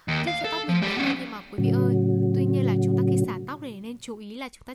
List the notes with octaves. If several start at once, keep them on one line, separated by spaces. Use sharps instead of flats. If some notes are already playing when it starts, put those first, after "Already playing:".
D#2
F5
A4
F3
G#3 G4
B3 C#4
A2 C#3 F#3